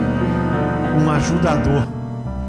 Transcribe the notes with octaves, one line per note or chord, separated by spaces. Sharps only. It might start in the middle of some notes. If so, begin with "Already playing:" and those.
Already playing: D#2 B3 D#4
F3
D3
B3
D#2
D4